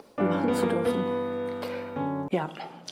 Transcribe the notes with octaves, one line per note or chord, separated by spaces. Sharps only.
G2 E3 D4
C#4
B3
A#3
B3
F#2 D3 C#4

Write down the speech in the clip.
machen zu dürfen. Ja,